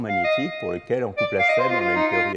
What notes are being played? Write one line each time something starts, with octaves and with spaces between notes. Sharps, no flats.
F5
D#5
D5
F5
D#5
C5
F4
F4
D#4
F4